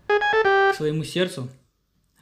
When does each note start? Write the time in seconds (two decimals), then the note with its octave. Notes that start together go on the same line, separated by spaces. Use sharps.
0.10 G#4
0.21 G#5
0.33 A4
0.45 G4